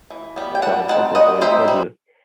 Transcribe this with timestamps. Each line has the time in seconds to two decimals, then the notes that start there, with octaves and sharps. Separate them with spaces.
0.10 E3
0.36 G3 B3
0.55 G5
0.62 G3 F#5 A5
0.88 C4 D#4 F#5 A5
1.15 G3 D#5 F#5
1.41 C4 D#4 C5 E5
1.68 G3